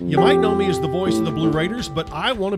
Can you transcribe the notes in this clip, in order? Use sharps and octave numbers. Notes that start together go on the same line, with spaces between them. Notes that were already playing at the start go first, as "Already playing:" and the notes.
Already playing: F2
G4
A2
A2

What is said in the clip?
You might know me as the voice of the Blue Raiders, but I want to